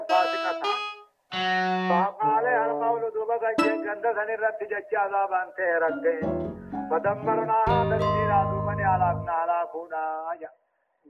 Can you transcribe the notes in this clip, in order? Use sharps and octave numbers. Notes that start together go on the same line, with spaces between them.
E4
G#4
F#3 F#5
D3
D4 E4 E5 E7
C#4 D4 F6
E2 G3 D#4 F4 C#5 E5
F#1 G#4
G#3 C#4 F#5 G#5
C3
D3 D#3 B3 F4 A4
G#1 E2 G4 D#5
A#4 D#5 C6